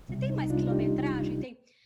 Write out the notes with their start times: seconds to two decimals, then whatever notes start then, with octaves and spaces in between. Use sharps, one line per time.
0.08 C2 C3 G3
0.30 D#4
0.50 C2 C3 G3 D4 F4
0.71 D#4 G4